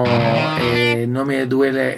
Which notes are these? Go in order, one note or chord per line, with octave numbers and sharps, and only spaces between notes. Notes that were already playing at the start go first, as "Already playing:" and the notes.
G2 A#2
C#2
D#3
E2 E3
D4